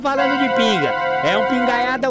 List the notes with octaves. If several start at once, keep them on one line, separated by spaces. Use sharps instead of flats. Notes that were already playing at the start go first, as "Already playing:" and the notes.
C5 F5 F#5 B5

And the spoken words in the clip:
falando de pinga. É um pingaiada